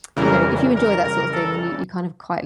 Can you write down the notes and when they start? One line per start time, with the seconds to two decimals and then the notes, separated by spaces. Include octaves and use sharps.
0.17 F2 C#3 E3 G3 A#4
0.75 A#4
1.04 A#4
1.33 A4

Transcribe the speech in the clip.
you know, if you enjoy that sort of thing and you, you kind of quite